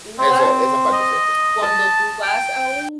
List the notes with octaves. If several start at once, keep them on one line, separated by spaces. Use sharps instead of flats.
C4
D#5
A5
G5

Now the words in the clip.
tú vas, esa parte es cierta. sí. cuando tú vas a un